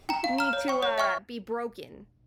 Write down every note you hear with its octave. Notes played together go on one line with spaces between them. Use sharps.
G5 A#5
F5
A#5 F6
C#5
G5 C#6
C#5
E5 G5 C#6 F6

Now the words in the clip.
need to uh, be broken.